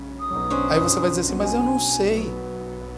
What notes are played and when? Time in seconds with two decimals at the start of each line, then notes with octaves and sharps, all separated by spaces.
0.20 D#6
0.50 C#4 D4 C5
1.44 G#5